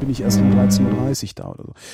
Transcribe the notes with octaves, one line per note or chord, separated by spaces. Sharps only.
G#2 G3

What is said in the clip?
bin ich erst um 13.30 Uhr da oder so.